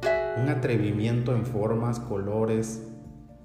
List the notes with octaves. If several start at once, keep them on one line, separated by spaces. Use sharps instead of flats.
F#4 G#4 E5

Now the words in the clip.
un atrevimiento en formas, colores,